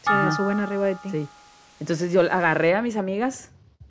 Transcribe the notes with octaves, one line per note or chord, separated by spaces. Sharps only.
G#5 D6 D#6 F6 A6